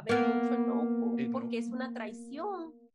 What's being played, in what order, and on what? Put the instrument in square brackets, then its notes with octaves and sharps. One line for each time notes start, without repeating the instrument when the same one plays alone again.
[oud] A#3 B3